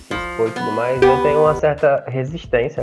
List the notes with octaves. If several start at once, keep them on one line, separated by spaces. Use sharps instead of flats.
F3
B3
B3 G4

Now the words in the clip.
se expor e tudo mais, eu tenho uma certa resistência.